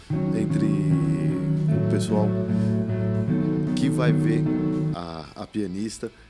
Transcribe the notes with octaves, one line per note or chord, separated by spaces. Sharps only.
D#3 F#3 C#4
D#3 F#3 C#4
D#3 F#3 C#4
D#3 F#3 C#4
A2 F#3 A3
A2 F#3 A3
A2 F#3 A3
A2 F#3 A3
D#3 F#3 B3 D#4 A4
D#3 F#3 B3 D#4 A4
D#3 F#3 B3 D#4 A4
D#3 F#3 B3 D#4 A4